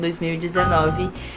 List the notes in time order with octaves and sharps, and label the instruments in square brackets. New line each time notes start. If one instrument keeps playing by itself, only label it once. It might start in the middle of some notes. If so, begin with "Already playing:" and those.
[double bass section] F#1 C#2 [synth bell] G5 D#6 F#6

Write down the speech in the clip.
2019.